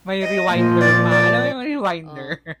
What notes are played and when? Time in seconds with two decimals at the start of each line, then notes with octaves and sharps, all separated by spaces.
0.21 D#5
0.51 A#2 F3
0.81 D5
1.11 D5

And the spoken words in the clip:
May rewinder pa. Alam mo yung rewinder?